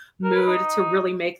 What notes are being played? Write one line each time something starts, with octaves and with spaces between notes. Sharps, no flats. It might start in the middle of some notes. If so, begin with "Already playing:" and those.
A#4
B4
D#4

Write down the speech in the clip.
mood to really make